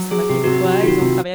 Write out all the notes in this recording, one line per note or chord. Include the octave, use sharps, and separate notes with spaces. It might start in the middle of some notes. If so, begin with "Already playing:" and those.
Already playing: F#3
F#3 G#4
C3 G4
C3 F#4
G4
F#3 G4
F#4
D#3 F4
F#4
C3